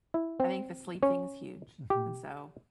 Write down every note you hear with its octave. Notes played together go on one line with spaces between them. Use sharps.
E4
C4
C#4
G4